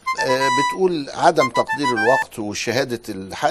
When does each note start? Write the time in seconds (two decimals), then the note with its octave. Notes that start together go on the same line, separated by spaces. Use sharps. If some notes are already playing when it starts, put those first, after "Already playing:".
0.07 C6
0.18 A5
0.29 B5
0.40 B5
1.40 C6
1.55 B5
1.69 A5
1.84 B5
1.96 G5
2.06 A5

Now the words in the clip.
بتقول عدم تقدير الوقت وشهادة الحق.